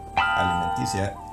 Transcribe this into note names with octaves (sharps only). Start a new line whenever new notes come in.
G5 A5 B5 D#6 F6